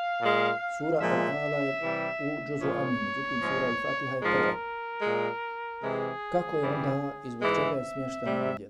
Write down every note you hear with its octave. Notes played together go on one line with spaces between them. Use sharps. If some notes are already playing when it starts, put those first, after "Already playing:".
Already playing: F5
A#2 G#3
A#2 F3 G#3 E5
C3 E3 G3
A#2 F3 G#3 C#5
G#2 F3 G#3
G#2 F3 G#3 A#4
A#2 G#3
C3 E3 G#3 G#4
G2 E3 G3
G#2 E3 G#3 E5
C3 G3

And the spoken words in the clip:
Sura Al-A'la je u džuzu Amme, međutim sura Al-Fatiha je prva. Kako je onda i zbog čega je smještena ovdje?